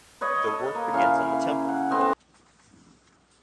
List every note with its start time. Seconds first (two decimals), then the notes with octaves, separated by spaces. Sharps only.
0.21 B4 C#5 D#5 C#6
0.47 A4
0.75 A#3
0.93 C#3 E4 F5
1.68 F#5
1.90 A3 B3 C4